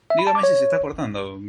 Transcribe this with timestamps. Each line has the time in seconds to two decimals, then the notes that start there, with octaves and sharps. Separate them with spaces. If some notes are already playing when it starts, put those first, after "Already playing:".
0.10 E5
0.19 B5
0.27 A5
0.35 D6
0.43 C#5